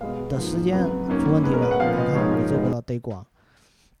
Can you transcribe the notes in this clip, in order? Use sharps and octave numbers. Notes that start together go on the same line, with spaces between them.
B2 G#3 B3 F5
G#2 F3 A#3
F2 C#3 F#3 B4
F#2 D#3 A#3 C#4
B2 G#3 C#4 B4
A#4
B4
F#5
A#2 F3 B3 F5
D#5
G#2 F3 G#3 C#5
A#4
D#3 G#3 B3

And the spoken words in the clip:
的时间出问题了。你看，你这个得管。